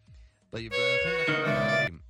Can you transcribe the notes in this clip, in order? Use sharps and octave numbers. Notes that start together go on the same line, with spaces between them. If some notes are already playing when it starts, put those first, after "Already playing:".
B4 C#5
F#4
D#3
C#2 D5 E5
D5